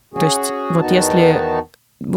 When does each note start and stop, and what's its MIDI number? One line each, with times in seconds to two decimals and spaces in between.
0.14 0.80 61
0.14 0.80 66
0.14 0.80 68
0.80 1.59 40
0.80 1.59 51
0.80 1.59 59
0.80 1.59 63
0.80 1.59 66
0.80 1.59 81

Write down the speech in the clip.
То есть вот если